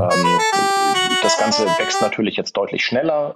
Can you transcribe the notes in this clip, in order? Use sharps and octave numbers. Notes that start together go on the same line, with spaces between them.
C#5
B4
A4
G4
F#4
F#4
E4
C#4
D4
E4
F#4
G4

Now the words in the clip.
Ähm, das Ganze wächst natürlich jetzt deutlich schneller.